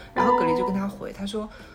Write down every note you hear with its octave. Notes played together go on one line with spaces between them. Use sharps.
B3 A#5 B5 A6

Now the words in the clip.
然后葛丽就跟他回，他说，